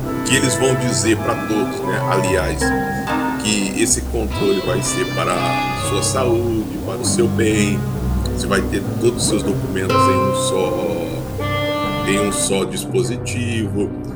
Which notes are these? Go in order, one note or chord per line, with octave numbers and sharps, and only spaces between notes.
E4 A4 B4 E5
E5 G#5 D6
A4 C#5 B5
C4 A#4 G5 G#6 A#6
G#3 A#3 D#4 A5
E4
D5
D4 G#4
C#5
G2
G#3
B1
C2
A2
C#2
C4
D4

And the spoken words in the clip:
que eles vão dizer para todos, né? Aliás, que esse controle vai ser para a sua saúde, para o seu bem. Você vai ter todos os seus documentos em um só em um só dispositivo,